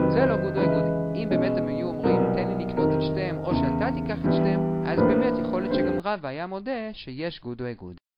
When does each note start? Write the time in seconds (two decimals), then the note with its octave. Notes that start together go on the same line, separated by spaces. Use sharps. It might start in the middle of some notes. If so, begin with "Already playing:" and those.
Already playing: F2 C3 D#3 F#3 B4
0.20 C5
0.57 C#3 E3 G#3 B4
1.31 B2 G#3 C#4
2.03 C2 B2 F#3 B3 A#4
2.77 F2 C3 D#3 A#4
3.51 E2 C#3 E3
4.24 G2 E3 G3 B3
4.97 A2 F3 A#3 D4 B4
5.64 B4
5.70 F2 D3 G3 C5